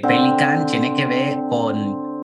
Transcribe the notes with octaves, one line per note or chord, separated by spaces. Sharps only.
D3 C4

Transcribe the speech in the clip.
Pelican tiene que ver con